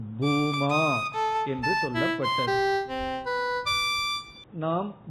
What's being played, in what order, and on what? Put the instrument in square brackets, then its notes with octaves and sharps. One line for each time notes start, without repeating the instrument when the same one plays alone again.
[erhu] D6
D#6
A4
[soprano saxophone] A5
E4
C6
G4
C4
B4
D6